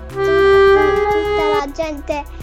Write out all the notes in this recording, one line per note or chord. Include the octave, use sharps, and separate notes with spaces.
G4
G#4
G#4